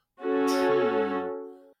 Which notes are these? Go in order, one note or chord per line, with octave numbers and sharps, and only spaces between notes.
C#4 F#4 A4